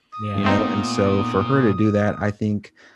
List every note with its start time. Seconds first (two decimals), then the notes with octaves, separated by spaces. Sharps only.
0.12 D#6
0.45 A#2 A3 B3 C4 D#4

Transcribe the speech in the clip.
yeah. you know and so for her to do that i think